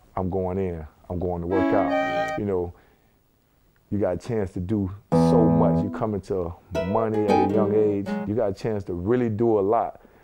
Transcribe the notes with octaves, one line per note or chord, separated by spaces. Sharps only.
C#4 E4
D#5 G5
E2
A#4 B4 E5
G#4
B3 D#4 A4 G5 G#5
D#3 G3
F#3 G#3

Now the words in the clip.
I'm going in. I'm going to work out. You know, you got a chance to do so much. You come into money at a young age. You got a chance to really do a lot.